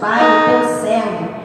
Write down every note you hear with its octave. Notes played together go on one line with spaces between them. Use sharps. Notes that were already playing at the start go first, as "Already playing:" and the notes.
D#4